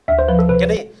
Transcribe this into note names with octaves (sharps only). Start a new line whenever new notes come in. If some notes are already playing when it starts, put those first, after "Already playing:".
D2 E5
C5
F3 B4
A4
C3 B4